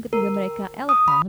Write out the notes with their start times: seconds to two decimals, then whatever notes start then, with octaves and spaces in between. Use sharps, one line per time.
0.13 A#4
0.89 D#6
1.08 B5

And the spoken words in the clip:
ketiga mereka, Elepang,